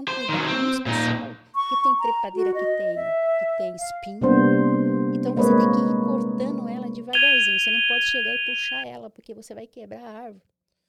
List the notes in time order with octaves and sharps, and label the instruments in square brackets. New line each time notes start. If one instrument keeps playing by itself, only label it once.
[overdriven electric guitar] C5
D#3 F#3
C4
A#2 D#4
[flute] C#6
A#5
F#4
D#5
E5
F5
[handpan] C3 G3 A#3 B3 D4 C5
G#3 A#3 C4 B4 C#5 D#5
[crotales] G#6 D#7 F7 G7